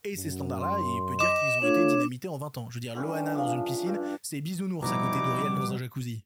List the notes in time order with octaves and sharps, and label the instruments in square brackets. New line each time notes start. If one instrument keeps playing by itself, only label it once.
[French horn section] F#2
[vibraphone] C6
[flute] D#5 [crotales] D6 E7
[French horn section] A3 F4 [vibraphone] D4 [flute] C#5
[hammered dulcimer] D3 E3 G3 C#4
C#3 F3 D4
G2
[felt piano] F1 B2 [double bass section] G3 [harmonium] D#4 E4 A#5 [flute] D6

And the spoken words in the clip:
Et ces standards-là, il peut dire qu'ils ont été dynamités en 20 ans. Je veux dire, Loana dans une piscine, c'est bisounours à côté d'Auriel dans un jacuzzi.